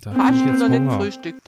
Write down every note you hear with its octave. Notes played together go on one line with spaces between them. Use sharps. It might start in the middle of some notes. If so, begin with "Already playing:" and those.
C4